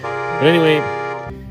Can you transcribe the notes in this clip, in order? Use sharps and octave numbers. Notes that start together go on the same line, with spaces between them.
F4 G#4 A#4 D5